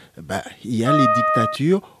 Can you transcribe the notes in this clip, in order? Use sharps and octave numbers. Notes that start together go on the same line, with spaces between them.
D#5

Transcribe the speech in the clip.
Ben, Il y a les dictatures